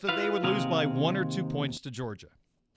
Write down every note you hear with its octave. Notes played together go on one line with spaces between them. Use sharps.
E4 F4 B4 F5
D#2 C3 G#4 F5